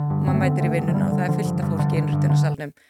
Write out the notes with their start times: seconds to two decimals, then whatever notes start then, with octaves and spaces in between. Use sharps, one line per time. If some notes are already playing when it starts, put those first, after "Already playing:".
Already playing: D3
0.10 G2
0.27 G2 C4
0.34 A3
0.42 D3 C4
0.61 D3 A3
0.78 G2
0.88 F3
0.94 G2 G3
1.12 D3
1.28 D3 F3
1.45 G2
1.62 G2
1.79 D3
1.96 D3
2.13 G2
2.30 D3